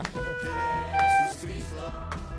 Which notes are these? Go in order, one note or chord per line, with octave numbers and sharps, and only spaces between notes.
B4
A#4
G5